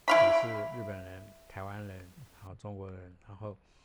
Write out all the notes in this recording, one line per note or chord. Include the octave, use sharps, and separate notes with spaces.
E4 F5 B5